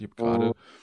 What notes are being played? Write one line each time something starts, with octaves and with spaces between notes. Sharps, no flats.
A#2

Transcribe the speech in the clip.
Ich habe gerade